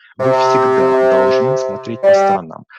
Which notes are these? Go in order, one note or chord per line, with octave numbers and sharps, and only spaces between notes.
C3
G3